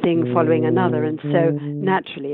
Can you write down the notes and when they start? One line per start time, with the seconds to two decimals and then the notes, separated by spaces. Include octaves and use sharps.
0.15 B2
1.23 D3
1.60 D3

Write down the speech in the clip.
thing following another, and so naturally